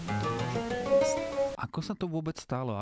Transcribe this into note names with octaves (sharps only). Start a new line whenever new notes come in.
G#2
A#2
B2
A#3
B3
C#4
D#4
E4
C#4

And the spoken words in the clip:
mu to môže prejsť. Ako sa to vôbec stalo?